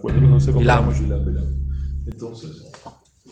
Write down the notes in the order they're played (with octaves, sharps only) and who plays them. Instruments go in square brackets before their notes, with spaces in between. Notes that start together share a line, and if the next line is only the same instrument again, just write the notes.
[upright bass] D#1 C#2